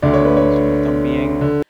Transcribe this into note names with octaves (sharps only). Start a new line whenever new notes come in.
D2 D3 D5
C#5
B4
C#5
D3